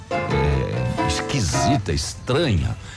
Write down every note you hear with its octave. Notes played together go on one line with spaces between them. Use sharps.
A#2 D3 G#3 F4 C5
B2 E3 F3 A#3 A4
E3
E2 C5
D3 A3 B3 E4 C5
A2 C#3 F#3 F4 D#5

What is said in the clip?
é, esquisita, estranha